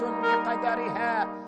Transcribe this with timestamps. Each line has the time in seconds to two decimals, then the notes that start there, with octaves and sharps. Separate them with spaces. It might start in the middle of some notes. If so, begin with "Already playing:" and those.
Already playing: G3 A#3 D#4
0.20 A#4